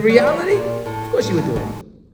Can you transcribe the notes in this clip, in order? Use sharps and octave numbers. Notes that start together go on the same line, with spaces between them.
F#3
F3 G3
E3 F#3
A#2
A2
A2
G2
G#2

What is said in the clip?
reality, of course you would do it.